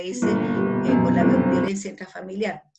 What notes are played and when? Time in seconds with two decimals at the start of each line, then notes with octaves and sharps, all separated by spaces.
0.11 B3
0.22 G1 A#2 A#3
0.55 B2 G3 B3
0.88 F#2 B2 B3
1.20 G1 C3 C4
1.47 C4